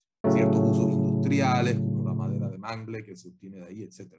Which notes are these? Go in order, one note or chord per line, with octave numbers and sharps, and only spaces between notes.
A2 C#3 F#3 A3